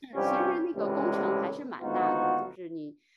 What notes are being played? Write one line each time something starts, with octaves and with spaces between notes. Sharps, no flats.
C2 G2 F3 G3 C#4 G4
C#2 A2 C3 E3 G3 G#3
G#1 D2 B3 D#4 F4 F#4